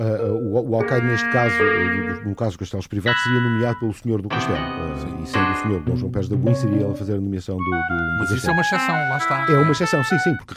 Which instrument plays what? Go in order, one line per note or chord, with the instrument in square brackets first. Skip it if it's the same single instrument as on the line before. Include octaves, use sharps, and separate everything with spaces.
[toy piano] A#4
[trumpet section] A#3 [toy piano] G#4
[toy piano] A4
[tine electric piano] B5 E6 F#6 G#6 A#6 B6
[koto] C3 E3 B3 G5
D#5 F#5
D4 F#4 G#4 B4 C5 D#5
[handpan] B2
C3
C#5
D4
[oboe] C#6
F#5
F5
G#5
C4
F#5
E4
E4
A4
F#5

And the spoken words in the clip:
Não, uh, o, o alcaide, neste caso, uh, no caso dos castelos privados, seria nomeado pelo senhor do castelo. e sendo o senhor Dom João Pérez da Buim, seria ele a fazer a nomeação do, do Mas do isso é uma exceção, lá está. É, é uma exceção, sim, sim, porque